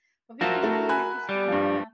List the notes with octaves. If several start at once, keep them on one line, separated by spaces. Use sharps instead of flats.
F3 F#4 A#4 E5
A3 E4
G#5 B5 F#6
G3
G2 F3